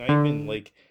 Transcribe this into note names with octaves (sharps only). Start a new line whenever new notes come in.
D3